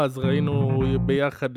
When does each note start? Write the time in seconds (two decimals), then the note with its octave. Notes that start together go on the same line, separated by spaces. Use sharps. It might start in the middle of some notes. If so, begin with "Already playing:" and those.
0.23 A#2 F3
0.52 A#2 D#3
0.60 F3
0.69 D#3
0.80 A#1 F3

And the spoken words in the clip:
אז, ראינו ביחד